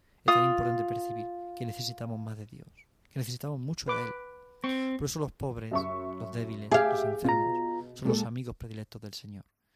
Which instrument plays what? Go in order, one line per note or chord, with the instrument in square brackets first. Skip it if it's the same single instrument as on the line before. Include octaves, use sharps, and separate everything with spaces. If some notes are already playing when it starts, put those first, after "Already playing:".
[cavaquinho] F4 D#6
[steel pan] B4 D6
[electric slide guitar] C4 [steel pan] C#6
[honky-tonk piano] F#2 E5 C#6
[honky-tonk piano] G4 E5 D6 [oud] G#4 F5
[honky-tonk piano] B2 [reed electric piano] F4 A#5
[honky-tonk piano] A#2 A4 [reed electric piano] G#3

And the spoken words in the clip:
es tan importante percibir que necesitamos más de Dios, que necesitamos mucho de Él. Por eso los pobres, los débiles, los enfermos, son los amigos predilectos del Señor,